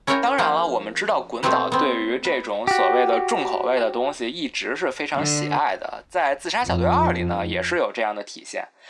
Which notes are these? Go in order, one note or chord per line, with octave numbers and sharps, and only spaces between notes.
C#4 E4 A#4 C#5 G5 A#5
F3 A#3 G4 A#5
B2 A3 B3 C4 G4 B4
B3 C4
B4
F#4 G4
D3
F2